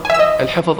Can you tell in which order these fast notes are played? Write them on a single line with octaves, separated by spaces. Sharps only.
G#5 E5 E6 D#5